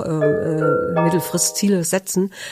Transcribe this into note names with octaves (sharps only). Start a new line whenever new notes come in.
G#4 A4 D#5
E4 B4 C5
G#4 D#5 G5 A#5 D6